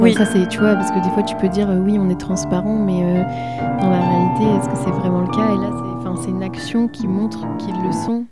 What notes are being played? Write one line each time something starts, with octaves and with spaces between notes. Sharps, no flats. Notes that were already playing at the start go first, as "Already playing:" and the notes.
Already playing: A#1
A#2 A3 G6
A#1 F6
G5
A5
A#2 A3 G5
E5
D2 F5
D3 G3
D2 E5
D3 G3
E1 F5
F5
E2 C#3 G3 A#3 F5
G5
E1 A5
E2 C#3 G3 A#3
E1 C#6
E2 E3 D6
E1 D6
E2 E3 C#6
A#1 A6
A2 E3
A#1 A#5
A5
A2 E3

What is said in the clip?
Oui. Ça, c'est, tu vois, parce que des fois, tu peux dire, euh, oui, on est transparent, mais dans la réalité, est-ce que c'est vraiment le cas? Et là, c'est, c'est une action qui montre qu'ils le sont.